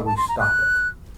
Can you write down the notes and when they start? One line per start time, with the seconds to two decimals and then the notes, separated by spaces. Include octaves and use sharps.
0.06 A5
0.17 C6
0.29 A#5
0.40 F#6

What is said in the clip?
we stop it?